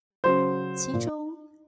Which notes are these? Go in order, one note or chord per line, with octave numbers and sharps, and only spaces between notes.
C#3 F#3 C5
A#2